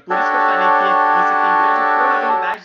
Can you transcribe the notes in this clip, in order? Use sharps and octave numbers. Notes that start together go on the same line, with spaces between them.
D4 F#4 G4 A4 C#5